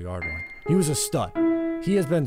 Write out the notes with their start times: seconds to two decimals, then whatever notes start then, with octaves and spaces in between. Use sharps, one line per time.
0.22 C7
0.66 G#4
1.35 E4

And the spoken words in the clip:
yard line. He was a stud. He has been